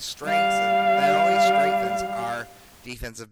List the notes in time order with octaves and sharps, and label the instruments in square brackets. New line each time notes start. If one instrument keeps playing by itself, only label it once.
[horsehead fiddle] G3 F5